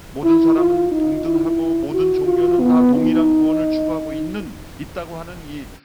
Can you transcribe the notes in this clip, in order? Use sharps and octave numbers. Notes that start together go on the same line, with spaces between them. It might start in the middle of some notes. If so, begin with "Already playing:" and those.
E4
F4
D#4
E4
F#4
F4
B3
D#4